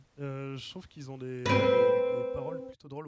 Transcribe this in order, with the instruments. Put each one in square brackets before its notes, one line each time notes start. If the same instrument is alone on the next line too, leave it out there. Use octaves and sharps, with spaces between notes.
[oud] C4 B4